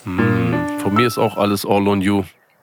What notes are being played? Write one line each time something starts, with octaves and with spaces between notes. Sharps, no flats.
A#2
D4
E6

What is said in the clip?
Hm. Von mir ist auch alles all on you.